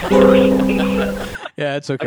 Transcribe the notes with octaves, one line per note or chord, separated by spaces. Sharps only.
G3 C4 G#4 B4 C5